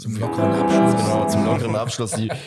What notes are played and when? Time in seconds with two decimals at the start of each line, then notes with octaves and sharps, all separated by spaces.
0.22 E2
0.38 E3 G3 C4 E4
0.54 E2
0.70 E3 G3 C4 E4
0.86 E2
1.01 C3 E3
1.18 E2
1.33 C3 E3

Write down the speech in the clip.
Zum lockeren Abschluss. Genau, zum lockeren Abschluss, die